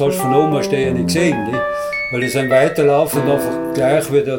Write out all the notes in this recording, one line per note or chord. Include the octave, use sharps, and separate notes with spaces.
F#3
G4
G3
F2
F#3
G#5
D5
C#7
A#6
E5
C3 E3